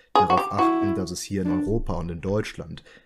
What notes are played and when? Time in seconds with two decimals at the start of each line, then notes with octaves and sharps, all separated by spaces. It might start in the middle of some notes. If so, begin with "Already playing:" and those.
0.15 G#4
0.30 F#4
0.37 G4
0.59 E4 F#4
1.45 D4